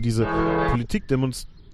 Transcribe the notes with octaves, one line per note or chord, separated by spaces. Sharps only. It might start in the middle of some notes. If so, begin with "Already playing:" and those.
A2 E3 G#3
B2
C#3
C#3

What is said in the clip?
diese Politikdemonst